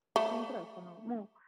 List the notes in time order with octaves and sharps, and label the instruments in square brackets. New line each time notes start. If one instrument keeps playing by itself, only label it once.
[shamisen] A3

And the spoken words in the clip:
半ぐらいかな。もう